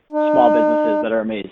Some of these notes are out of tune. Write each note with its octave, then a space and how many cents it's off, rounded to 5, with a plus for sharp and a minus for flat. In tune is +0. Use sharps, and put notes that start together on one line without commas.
D#4 -45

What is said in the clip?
small businesses that are amazing.